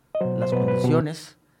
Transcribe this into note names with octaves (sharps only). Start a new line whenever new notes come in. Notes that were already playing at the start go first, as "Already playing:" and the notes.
D#5
B2 F#3 C5
C5
B2 F#3 B4
B4
B2 G4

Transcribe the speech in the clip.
las condiciones